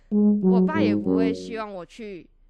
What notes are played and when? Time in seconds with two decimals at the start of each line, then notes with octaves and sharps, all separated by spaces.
0.12 G#3
0.43 F#3
0.75 G#2
1.06 F#2